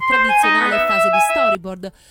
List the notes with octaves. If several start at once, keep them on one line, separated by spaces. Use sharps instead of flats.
C6
C5
G#5
D#4
B3
E5
E5
G#5
E5